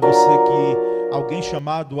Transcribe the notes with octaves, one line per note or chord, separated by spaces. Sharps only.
F#3 D4 F4 A#4 D5